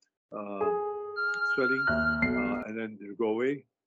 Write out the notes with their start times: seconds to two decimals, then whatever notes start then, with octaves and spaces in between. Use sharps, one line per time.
0.61 G#4
1.16 F6
1.87 D#2 E5 F#6
2.22 B1 C7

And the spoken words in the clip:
um, swelling, uh, and then it'll go away.